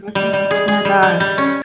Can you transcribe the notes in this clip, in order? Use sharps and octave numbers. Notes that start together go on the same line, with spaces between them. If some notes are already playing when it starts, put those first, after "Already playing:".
G3
G3
G#4
G#4
G3
G3
G3
C#4